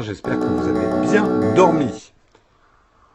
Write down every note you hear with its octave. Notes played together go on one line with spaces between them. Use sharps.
B1
B1
B1
A2
B1
B1
B1
A2
B1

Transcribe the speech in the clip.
J'espère que vous avez bien dormi.